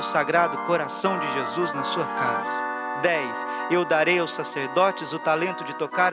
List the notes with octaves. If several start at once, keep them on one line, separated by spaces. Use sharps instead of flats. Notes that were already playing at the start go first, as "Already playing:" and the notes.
Already playing: G3 A#3 D4 D#6
G3 A#3 D4 D6
C6
G3 A#3 D4 D#5
E5
D#5
D5
G3 A#3 D4 C#5
G#5
G5
F#5
G5
B3 D4 F#4 A5
B3 D4 F#4 A#5
A5
A#5
A5
B3 D4 F#4
B3 D4 F#4 A#5
B3 D#4 F#4
B3 D#4 F#4 B5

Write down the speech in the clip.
o sagrado coração de Jesus na sua casa. 10. Eu darei aos sacerdotes o talento de tocar